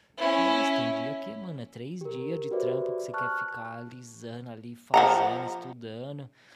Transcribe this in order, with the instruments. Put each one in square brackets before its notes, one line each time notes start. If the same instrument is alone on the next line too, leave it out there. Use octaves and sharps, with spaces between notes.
[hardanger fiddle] C#4 E4
[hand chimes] G4 A#4
F#4 G4 B4 C5 D5 E5
A5 C#6 F6 F#6
[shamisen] F3 F#5 A#5